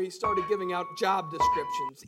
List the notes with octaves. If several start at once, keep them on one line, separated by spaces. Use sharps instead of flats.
C#6
B5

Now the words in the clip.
he started giving out job descriptions.